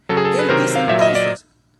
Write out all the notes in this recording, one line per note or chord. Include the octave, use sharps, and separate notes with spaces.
C#3 F#3 A4
G#4
A4
B4
C3 D#3 F#3 A#4 C5
F5
A#2 F#3 E5
D#5
D5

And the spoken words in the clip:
él dice entonces,